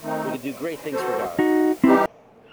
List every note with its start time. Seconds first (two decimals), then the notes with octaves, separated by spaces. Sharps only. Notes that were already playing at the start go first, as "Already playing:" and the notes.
0.02 D#3 A3 C4 D#4
0.93 E3 B3 F#4 A4 C5
1.39 D#4 F#4
1.84 E3 G3 C4 D#4 E4 G4